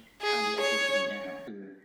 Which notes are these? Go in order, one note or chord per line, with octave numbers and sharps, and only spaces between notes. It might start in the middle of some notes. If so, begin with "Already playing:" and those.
G#4
C#5